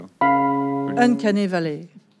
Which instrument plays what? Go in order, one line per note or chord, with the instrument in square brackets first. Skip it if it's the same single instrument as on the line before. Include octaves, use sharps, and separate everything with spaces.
[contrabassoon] C#3 [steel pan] F5 B5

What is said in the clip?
Hein. Uncanny Valley.